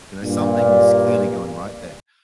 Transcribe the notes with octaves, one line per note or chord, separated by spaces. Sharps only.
G2 A#2